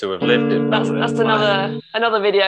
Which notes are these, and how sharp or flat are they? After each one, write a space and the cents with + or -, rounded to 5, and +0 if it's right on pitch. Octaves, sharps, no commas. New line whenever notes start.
D3 -20 A#3 +5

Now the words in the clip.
to have lived in. That's, that's another another video.